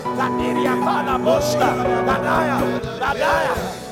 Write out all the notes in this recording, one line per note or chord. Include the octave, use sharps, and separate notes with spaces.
B2 B5
B2
F#3 B5
F#3 G#5
B2
B2
F#3 F#5
F#3 C#5
B2
B2
F#3 C#5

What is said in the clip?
Kadiria, Kana, Bosta, Kadaya, Kadaya,